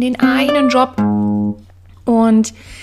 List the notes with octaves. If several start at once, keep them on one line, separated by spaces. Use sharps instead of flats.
C4
D5
G#2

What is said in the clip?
den einen Job. Und